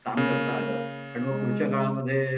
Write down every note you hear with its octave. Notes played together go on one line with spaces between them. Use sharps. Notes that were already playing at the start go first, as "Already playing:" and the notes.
C#3 A#3
G#3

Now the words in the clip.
काम करता आलं. आणि मग पुढच्या काळामध्ये